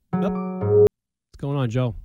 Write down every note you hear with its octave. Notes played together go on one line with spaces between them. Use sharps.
F#3
D6
G#2